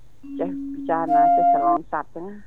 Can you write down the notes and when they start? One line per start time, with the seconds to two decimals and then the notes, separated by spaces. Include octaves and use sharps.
0.23 C#4
1.07 F5
1.61 E4 C6 D6